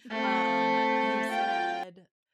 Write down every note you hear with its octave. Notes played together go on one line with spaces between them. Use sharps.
A3 C4
F4 G5